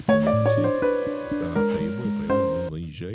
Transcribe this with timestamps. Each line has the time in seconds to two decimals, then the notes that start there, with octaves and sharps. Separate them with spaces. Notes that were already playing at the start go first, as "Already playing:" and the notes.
0.08 A3 C#5
0.27 D5
0.33 A2
0.46 C#5
0.58 D4
0.64 C5
0.82 D4 B4
1.07 D4
1.31 D4
1.55 G#3 A#4
1.80 G#3
2.05 G#3
2.29 C#4 C5